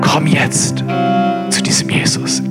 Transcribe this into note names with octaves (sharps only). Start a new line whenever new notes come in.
F#3 F5